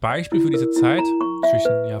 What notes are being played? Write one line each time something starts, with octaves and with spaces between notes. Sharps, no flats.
D5
E4
A#4
E4
A#5
C#6
E5
B4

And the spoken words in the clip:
Beispiel für diese Zeit zwischen ja,